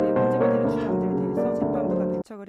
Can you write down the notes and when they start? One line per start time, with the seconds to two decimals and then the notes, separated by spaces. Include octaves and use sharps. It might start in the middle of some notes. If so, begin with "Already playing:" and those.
Already playing: B2 G3 A#3 D#4 C5 F5
0.16 B2 C5
0.40 A#3 C#5
0.65 D2
0.89 F#3
1.12 C#3
1.37 A#3 D5
1.61 D2
1.73 C#5
1.85 F#3
1.91 C5